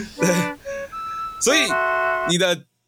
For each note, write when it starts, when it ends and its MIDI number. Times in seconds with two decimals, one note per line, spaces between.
0.17 0.50 62
0.17 0.50 71
0.63 0.82 73
0.91 1.36 88
1.48 1.64 67
1.48 1.64 76
1.67 2.27 66
1.67 2.27 69
1.67 2.27 76
1.67 2.27 84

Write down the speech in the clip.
对，所以你的